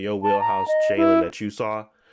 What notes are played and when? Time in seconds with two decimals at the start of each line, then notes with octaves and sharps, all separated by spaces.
0.23 A5
0.40 A#5
0.68 D#5
0.97 E4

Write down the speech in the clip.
your wheelhouse, Jalen, that you saw.